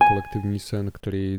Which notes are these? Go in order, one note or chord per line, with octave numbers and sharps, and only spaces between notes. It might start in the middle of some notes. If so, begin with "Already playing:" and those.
G#5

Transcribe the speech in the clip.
kolektivní sen, který